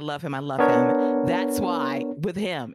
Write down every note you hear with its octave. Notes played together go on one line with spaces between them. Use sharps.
B3 D4 A#4 C#5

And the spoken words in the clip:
love him. I love him. That's why with him,